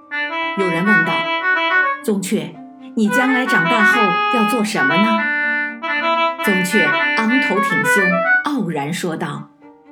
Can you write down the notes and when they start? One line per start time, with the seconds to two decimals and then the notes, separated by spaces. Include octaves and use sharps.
0.12 D4
0.31 E4
0.58 E4
0.86 F#4
1.05 E4
1.23 E4
1.42 F#4
1.56 E4
1.70 F#4
1.83 C#5
3.09 B4
3.21 G#4
3.27 A4
3.47 F#4
3.65 E4
3.78 F#4
3.93 G#4
4.07 G#4
4.76 F#4
4.90 E4
5.04 E4
5.18 D4
5.83 E4
5.88 D4
6.02 E4
6.17 E4
6.39 E4
6.44 D4
6.72 D4
6.86 F#4
6.92 E4
6.99 D4
7.28 D4
7.55 C#5
7.70 A4
7.84 B4
7.98 D5
8.12 E5
8.25 F#5